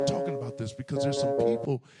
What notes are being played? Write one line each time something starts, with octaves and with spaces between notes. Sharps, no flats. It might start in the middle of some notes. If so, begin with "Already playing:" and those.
Already playing: C#3
C#3
C#3
A#2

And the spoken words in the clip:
talking about this? Because there's some people